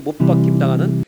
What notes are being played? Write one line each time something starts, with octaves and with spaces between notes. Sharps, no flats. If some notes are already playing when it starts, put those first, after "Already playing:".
C3 E3 G3